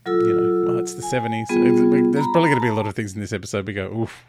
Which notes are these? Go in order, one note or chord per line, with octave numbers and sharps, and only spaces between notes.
F#3 F4 A4 E6
G#5
G3 B3 F4 G#4
A#5 B5
A5